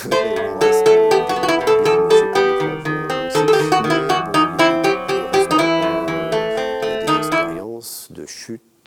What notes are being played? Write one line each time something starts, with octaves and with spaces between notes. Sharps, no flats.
A3 C5
G2
F#3 A4
A3 A4
B3 G4
F#4
B3
F#4
E4
B2
A4
E2 A4
G3 A4
B3 G4
D#3
D#3
C4
D#3 A4
A4
G4
D#3
F#4
D#3
E4
E2 F#4
E2 D#4
C4 E4
F#3 G4
C4 G4
E2 G4
D#4
E3 E4
F#2
E3
A3
C4
A3
D#3 D#4
E2 E4